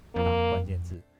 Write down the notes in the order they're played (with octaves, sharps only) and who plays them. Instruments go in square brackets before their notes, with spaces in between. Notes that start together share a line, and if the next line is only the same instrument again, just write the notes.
[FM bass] F2 [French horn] A#3